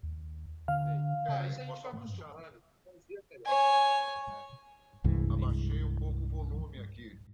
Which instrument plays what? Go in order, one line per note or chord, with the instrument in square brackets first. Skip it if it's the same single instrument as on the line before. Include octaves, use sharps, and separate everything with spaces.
[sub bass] D#2
[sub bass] D3 [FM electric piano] F5
[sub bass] C#3
[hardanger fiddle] C#5 G#5
[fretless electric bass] C2 G2 E3 G#3